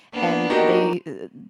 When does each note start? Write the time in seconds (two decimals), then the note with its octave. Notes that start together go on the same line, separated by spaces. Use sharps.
0.11 A#3 B3 D4
0.50 D#4 F#4 G4 A#4